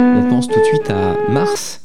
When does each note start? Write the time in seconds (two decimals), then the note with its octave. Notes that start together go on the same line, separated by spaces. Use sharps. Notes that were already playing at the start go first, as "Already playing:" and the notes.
Already playing: B3
0.50 A4
0.85 G#4